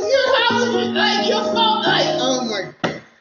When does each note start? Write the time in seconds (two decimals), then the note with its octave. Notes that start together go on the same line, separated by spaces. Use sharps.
0.02 D#5
0.14 C#5
0.26 C5
0.39 A#4
0.50 A#2 G#4
0.73 F#4
0.84 A#2
0.95 F#4
1.18 G#3 D#4
1.44 D#4
1.52 G#3 F4
1.86 D#3 F#4
1.95 F4
2.04 D#4
2.12 F4
2.21 F2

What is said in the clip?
you? How would you? Like your fault? Like oh my.